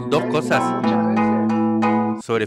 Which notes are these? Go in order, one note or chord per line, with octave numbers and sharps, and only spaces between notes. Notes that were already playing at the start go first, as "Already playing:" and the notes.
Already playing: B2
F3
A3 C4 E4
A2 E3
G#3 B3
E3
G#3 B3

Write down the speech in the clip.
dos cosas muchas veces sobre